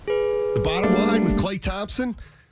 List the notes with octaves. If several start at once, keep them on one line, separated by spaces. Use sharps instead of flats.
G#4 B4
G3 A3 A#3 D4